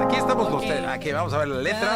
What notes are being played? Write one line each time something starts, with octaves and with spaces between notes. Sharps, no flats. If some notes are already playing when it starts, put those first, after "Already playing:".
Already playing: A#2 F3 G#3 C4
C4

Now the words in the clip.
Aquí estamos los Ok. tres. Aquí vamos a ver la letra.